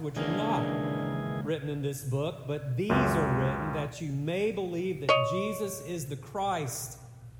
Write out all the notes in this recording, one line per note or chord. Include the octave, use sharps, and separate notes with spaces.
C#2 D#3 E3 A#3 D4 G#4
C#2 F#2
C#5 D#5